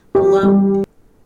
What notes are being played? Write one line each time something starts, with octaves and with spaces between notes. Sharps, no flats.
G4
G3